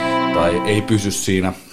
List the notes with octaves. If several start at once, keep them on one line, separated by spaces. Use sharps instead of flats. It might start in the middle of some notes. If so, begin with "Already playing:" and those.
Already playing: B2 F#3 C4 E4